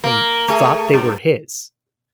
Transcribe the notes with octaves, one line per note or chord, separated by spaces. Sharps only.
A#3 A#4
A3 G#4
G2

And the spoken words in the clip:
and thought they were his.